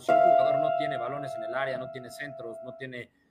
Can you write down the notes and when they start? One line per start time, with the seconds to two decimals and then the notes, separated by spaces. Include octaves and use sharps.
0.09 E5 F5